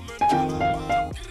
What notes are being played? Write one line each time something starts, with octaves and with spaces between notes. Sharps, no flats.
G#5
F2 D#3 G5
F5
F5